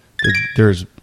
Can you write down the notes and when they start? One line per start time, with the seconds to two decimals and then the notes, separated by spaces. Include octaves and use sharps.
0.19 A6
0.24 G#6
0.29 A#6
0.35 D7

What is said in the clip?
that there's